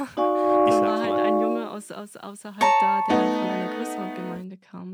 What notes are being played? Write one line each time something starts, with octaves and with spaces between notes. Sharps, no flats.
D#4 F#4 D5 F5 G#5 C#6
C#5 A5 A#5
A3 B3 D#4